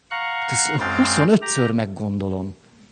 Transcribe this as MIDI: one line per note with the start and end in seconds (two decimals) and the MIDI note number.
0.11 0.76 77
0.11 0.76 78
0.11 0.76 82
0.11 0.76 85
0.11 0.76 90
0.80 1.24 42
0.80 1.24 56
0.80 1.24 60
0.80 1.24 77
0.80 1.24 79
0.80 1.24 93
1.41 1.68 67
1.41 1.68 82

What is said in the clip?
Ezt 25-ször meggondolom,